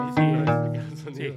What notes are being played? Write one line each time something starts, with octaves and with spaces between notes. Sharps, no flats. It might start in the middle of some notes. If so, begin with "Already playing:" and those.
Already playing: B3
D#3
A#2